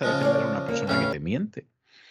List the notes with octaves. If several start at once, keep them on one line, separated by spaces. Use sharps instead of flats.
C#3 F3 G#3
G#4 C#5 D5
A#3
A1 A2 C#3 C4 C#4 F5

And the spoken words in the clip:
a defender a una persona que te miente?